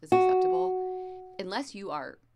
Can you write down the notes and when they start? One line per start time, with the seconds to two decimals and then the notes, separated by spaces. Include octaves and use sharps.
0.12 F#4